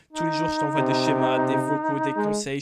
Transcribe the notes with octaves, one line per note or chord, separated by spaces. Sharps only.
D#4
C3
G#3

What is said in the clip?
Tous les jours, je t'envoie des schémas, des vocaux, des conseils.